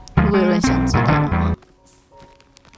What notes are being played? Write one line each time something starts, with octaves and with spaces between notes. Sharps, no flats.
D2 F3 G#3
G#3
B1 C4
C2 G2 A#2
G#1 D3 D4
E2 G3